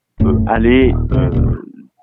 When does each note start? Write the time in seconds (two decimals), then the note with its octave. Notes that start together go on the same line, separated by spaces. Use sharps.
0.20 D#1 F#2 A2 A3
0.56 F1
0.82 D#1
1.09 A1 D2 C3
1.32 D#1 C#2 A#2